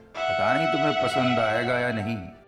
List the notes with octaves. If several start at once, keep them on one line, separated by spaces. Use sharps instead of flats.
E5 F#5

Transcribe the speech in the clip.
पता नहीं तुम्हें पसंद आएगा या नहीं,